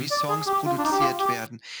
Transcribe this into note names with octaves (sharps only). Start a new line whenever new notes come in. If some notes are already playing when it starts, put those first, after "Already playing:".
D5
G#4
G4
F4
D4
D#4
G4
F4
G4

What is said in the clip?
wie Songs produziert werden,